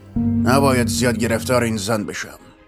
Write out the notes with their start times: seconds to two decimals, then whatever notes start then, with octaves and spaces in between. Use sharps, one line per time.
0.16 G2 D3 A#3
0.94 F#2 D3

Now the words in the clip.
نباید زیاد گرفتار این زن بشم.